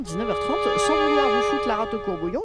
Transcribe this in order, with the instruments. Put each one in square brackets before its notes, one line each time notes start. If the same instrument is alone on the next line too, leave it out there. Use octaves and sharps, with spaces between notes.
[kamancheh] G#4 D5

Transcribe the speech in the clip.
19h30. Sans vouloir vous foutre la rate au courbouillon,